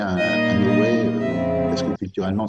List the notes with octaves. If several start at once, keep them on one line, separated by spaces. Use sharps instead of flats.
A#2 G3 A#3 D#4 D#5
D#5
F2 C#3 F3 G#3 C4 E5